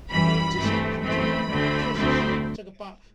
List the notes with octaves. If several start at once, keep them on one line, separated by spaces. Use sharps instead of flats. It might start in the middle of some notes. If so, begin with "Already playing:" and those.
F#2 E3 G3 B5
G2 E3 A3 C4
F#2 E3 A3 C4 B5
D2 D3 A3 C4
D2 D3 A3 C4